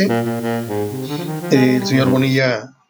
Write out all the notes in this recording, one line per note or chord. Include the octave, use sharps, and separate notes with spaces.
A#2
A#2
A#2
G#2
C3
D3
F3
D#3
F3
G#3
G#3
G3
A#2
G2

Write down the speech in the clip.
Eh, el señor Bonilla